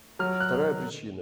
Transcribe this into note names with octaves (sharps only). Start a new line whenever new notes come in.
F#3 F6
F#6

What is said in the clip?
Вторая причина–